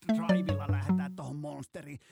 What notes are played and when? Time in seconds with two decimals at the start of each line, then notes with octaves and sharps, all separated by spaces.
0.09 A3 E5
0.29 F#3 D5
0.49 G2 C#5
0.69 G2
0.89 F#3